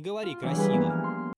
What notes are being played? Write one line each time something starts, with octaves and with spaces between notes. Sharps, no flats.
F4
E3 F#3 D4 E4 F4
G3 G#4 B4
E3 F3 A#3 B3
F6
C6